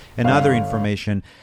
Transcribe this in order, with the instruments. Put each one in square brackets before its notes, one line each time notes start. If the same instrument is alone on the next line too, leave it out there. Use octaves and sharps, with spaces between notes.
[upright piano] G1 G2 D3 [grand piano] F5